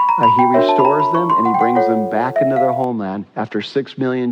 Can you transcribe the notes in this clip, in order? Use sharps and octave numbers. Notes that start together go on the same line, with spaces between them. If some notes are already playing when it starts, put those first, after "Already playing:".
Already playing: B5 C#6
A#5
B5
G5
D4 F#4 A#4 C#5 E5
A5
B5
A#5
B5
C#6
C6
F#5
G5
F#5
F4 A4 C#5 F#5
E5
F5